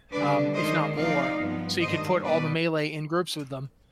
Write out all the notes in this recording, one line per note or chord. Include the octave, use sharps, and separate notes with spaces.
D3 G3 D4 B4 D5
D#3 G#3 D4 C5 D#5
C3 F3 C4 D#4 D5 F5
G2 F3 B3
G#2 D#3 G3 D4 C5 D#5
B2 B4 D5